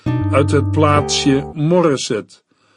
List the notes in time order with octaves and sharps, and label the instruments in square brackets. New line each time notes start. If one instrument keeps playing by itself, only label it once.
[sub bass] B2 [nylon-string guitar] D4 D#4
[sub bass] G2
[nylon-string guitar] D2 G4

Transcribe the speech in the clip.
uit het plaatsje Moreset